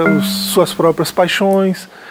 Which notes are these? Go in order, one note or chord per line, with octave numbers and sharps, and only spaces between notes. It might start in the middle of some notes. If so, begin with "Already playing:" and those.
G3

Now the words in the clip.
Os, suas próprias paixões.